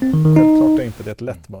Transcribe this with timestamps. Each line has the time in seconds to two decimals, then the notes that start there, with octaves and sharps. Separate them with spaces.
0.02 C4
0.14 D#3
0.25 D#3
0.36 D#4